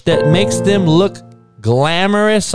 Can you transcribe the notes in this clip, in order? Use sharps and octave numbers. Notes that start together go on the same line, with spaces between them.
A#2 A4 C5
A#2
F3
A#2